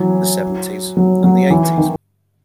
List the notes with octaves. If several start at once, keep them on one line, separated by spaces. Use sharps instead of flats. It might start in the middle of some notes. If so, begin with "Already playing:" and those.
Already playing: E3 F#3
F#3
F#3
E3
D#3